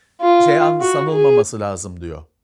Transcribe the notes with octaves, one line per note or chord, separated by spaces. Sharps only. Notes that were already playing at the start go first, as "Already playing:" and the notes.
F4
F#4
G#4